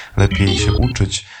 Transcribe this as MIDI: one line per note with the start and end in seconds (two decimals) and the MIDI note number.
0.19 0.27 66
0.31 0.44 40
0.31 0.44 54
0.31 0.44 55
0.47 0.58 57
0.47 0.58 61
0.47 0.58 65
0.47 0.58 67
0.47 0.58 79
0.58 0.77 39
0.58 0.77 45
0.58 0.77 63
0.58 0.77 68
0.83 0.91 48
0.83 0.91 60